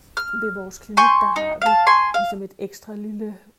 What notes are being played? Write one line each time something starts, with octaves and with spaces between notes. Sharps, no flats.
F6
G#5 C6 C#6 G6
D#4
F5 A5
G#5 C6 C#6
F5